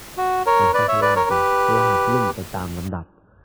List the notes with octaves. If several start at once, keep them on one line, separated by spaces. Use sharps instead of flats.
F#4
A#4 C#5
B4 D5
C#5 E5
B4 D5
A#4 C#5
G4 B4